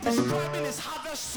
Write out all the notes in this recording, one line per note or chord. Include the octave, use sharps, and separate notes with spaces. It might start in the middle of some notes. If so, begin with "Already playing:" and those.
A#3
B2
D3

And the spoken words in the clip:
describing his harvest